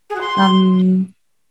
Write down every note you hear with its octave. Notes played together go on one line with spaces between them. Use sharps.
G#4
F#4
C6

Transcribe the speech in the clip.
Ähm,